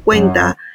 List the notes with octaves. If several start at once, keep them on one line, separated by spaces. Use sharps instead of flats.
F#2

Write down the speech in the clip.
cuenta